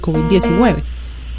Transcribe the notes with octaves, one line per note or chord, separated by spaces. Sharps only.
A#3
A#3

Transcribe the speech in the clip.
COVID-19?